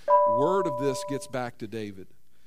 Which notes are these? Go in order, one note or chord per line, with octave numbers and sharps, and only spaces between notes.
D5 B5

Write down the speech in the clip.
Word of this gets back to David.